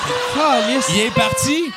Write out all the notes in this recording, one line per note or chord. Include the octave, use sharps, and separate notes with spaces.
B4
D#5
C5
C5